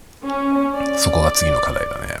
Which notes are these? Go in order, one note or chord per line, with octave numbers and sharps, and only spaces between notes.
C#4
D5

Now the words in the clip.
そこが次の課題だね。